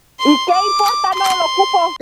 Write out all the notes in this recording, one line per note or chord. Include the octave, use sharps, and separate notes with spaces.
C6
D6
C6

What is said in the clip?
¿Y qué importa? No lo ocupo.